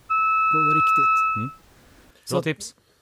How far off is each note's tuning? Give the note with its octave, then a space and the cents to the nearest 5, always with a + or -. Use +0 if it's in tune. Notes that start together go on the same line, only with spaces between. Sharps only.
E6 -20